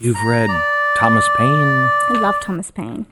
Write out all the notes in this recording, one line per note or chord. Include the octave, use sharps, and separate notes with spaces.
A#5
D5